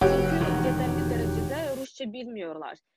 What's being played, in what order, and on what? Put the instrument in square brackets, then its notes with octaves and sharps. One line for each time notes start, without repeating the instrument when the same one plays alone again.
[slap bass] F1 [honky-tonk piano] F#4 G4 [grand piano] C#5
[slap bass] E1 D#3